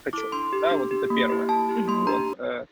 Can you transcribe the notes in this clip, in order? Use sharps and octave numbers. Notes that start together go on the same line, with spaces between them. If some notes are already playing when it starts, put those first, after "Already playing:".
E4 A4 D6
D4 C6
G4
D4
G4
A#3
E4 G4
A#3 A5
E4 G4
A#3 C6
D4 G4 A#5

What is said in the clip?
хочу. Да, вот это первое. Uh-huh. Вот. Э,